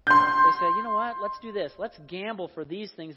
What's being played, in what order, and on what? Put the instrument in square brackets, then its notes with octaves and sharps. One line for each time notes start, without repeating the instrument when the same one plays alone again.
[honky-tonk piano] C6 G6